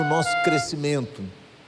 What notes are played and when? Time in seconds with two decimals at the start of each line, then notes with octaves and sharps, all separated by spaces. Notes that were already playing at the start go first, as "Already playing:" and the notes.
Already playing: F#5
0.25 F5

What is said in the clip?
o nosso crescimento,